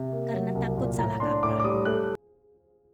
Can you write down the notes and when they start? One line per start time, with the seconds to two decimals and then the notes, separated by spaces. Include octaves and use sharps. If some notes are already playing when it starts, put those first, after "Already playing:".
Already playing: C3
0.12 A#3
0.34 F#3
0.55 C2
0.77 A#2
0.98 A2 A#5
1.20 D4 C6
1.43 A2 D6
1.60 D6
1.64 G3 D#6
1.85 A3 F#6